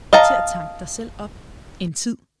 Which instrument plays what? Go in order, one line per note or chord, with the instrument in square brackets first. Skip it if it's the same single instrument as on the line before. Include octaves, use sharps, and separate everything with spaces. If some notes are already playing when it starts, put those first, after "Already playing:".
[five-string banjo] D#5 F5 A5 A#5